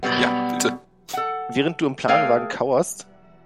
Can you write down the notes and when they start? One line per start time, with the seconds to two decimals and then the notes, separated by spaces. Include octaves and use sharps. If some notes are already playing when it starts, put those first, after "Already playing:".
0.03 B2 F#3 G3 B3
1.13 A4 F#5
2.08 A3 G#4 A#4 C#5 F5 G5